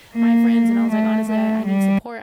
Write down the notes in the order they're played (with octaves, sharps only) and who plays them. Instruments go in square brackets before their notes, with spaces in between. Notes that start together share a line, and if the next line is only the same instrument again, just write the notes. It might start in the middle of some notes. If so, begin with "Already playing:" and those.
[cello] A#3
A3
A3
G3